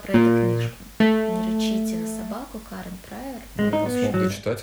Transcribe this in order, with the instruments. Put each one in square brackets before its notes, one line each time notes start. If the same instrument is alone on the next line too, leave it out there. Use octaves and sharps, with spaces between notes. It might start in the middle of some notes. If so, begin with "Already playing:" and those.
[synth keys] A#2
A3
[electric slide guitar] G#3
D#4
B3
F#3